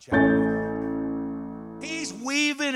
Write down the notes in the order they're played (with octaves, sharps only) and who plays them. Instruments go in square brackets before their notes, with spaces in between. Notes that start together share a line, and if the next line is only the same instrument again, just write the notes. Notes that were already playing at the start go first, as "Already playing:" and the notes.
[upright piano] A1 A3 C#5 G#5 G6 A6